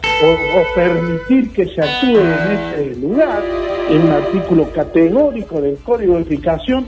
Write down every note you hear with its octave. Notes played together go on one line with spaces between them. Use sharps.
A4 B4
B3
E2
E4 F4 G4 D5 D#5
G#4